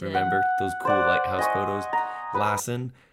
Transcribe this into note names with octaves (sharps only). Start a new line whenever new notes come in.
F#5
C5 D5 F#5
D#5 G#5 C#6
A#5
B4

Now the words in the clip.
Remember those cool lighthouse photos? Lassen,